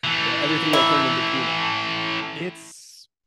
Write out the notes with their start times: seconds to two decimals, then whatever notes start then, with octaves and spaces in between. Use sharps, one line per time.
0.04 E3 A3
0.73 E4